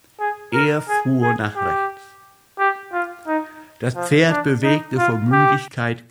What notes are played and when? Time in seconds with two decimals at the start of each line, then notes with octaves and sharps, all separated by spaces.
0.20 G#4
0.53 A#4
0.88 G#4
1.22 G#4
1.56 G4
2.59 G4
2.93 F4
3.27 D#4
3.96 F3
4.30 D4
4.64 D#4
4.98 F4
5.32 G4